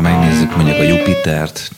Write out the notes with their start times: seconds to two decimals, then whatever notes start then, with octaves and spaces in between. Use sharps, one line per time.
0.05 C2
0.22 A#2
0.51 F2
0.66 D4
1.01 C#5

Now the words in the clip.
megnézzük mondjuk a Jupitert